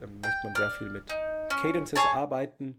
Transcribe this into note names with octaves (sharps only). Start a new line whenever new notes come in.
G5
D5 F6
D#4
C#4
G#4 C#5 A5